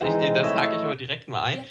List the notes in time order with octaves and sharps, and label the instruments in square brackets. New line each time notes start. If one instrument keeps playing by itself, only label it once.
[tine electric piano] E3 G#3 C4 D#4
A3 E4 C#5 D#5 E6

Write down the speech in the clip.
Ich, das hake ich aber direkt mal ein.